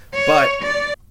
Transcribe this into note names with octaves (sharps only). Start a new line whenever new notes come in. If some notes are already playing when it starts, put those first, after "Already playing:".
C#5
D5